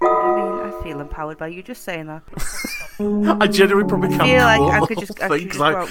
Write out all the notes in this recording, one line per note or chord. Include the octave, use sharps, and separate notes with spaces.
F4 A4 D#5 F#5 D#6
G#3
G4
D3 F#3 C#4 D4
E2 D3 G#5 C#6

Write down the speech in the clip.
I mean, I feel empowered by you just saying that. I genuinely probably I can't feel like I could just, I could just go out